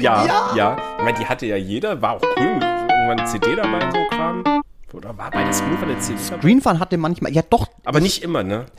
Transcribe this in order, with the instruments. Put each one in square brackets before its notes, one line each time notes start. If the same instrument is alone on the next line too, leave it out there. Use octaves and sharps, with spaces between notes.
[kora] G3
F5
B4
C4
A4
D#5
A#4
G5
[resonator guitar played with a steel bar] B4
F#4
F4
F#5
A#2
A#4
A2
C3
G#4
A#3
D4
[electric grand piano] G2 B3 D#4 F5 A#6